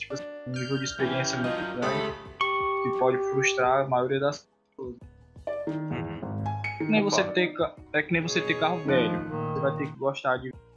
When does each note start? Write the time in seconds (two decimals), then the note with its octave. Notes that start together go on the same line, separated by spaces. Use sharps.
0.10 D4
0.54 F6 G6
1.00 E3 C#4 G4
1.44 F#3 D4 F4 D#5
1.82 C#2 A3 G4 A4 B5 D#6
2.41 G4 C#6
5.47 D5
5.67 D#3
5.90 E2
6.22 G#1
6.46 G#5
6.64 C#7
6.80 D#3
6.99 D#3
7.18 D5
7.36 D#4
8.21 B2 G#4 C#5
8.85 D#3 F3 A3 D#4 F#6
9.26 A#2 D#3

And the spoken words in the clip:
Tipo assim, um nível de experiência muito grande que pode frustrar a maioria das pessoas. Uhum. É que nem, você ter, é que nem você ter carro velho. Você vai ter que gostar de,